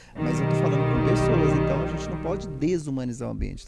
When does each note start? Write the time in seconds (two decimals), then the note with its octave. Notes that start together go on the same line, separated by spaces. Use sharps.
0.16 B1 D#3 G3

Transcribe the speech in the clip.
Mas eu estou falando com pessoas, então a gente não pode desumanizar o ambiente de